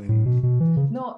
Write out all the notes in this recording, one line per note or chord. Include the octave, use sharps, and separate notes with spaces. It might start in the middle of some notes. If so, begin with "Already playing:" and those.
A2
B2
B2
E3
C#3